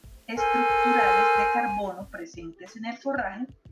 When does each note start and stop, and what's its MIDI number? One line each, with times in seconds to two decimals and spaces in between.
0.37 1.77 69
0.37 1.77 70
0.37 1.77 72
0.37 1.77 80